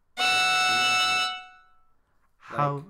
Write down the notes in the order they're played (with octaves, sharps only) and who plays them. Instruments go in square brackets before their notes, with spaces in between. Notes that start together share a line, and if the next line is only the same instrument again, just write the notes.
[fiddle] F#5 E6